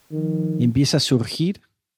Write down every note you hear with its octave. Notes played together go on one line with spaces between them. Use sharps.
D#3 F3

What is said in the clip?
empieza a surgir